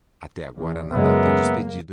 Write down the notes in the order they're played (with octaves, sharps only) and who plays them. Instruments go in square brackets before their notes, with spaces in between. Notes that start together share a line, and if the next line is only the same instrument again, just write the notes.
[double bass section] E2
[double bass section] F#2 C#3 G#3 [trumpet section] B3 A#4 E5
[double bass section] A#3